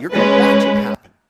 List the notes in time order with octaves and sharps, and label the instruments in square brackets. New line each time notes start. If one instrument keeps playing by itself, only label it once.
[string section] G#3 C#4 B4